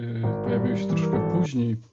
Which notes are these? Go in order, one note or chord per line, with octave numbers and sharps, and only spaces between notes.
G#1 A#4
G2
G2
E3
A#4
G#1 A4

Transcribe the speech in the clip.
pojawiły się troszkę później,